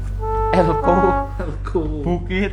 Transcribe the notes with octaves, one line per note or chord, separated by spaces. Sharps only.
A4
C#4